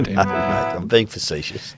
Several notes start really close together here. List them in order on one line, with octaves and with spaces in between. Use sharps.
B3 F#3 E4